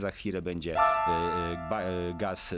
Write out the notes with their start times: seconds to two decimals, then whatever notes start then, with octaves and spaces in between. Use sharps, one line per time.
0.75 E5 F5 A5 D6 E6